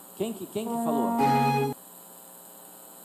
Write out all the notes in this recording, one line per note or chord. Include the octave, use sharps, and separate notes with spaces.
A#3
C#3 B3 C4 G#4 G#5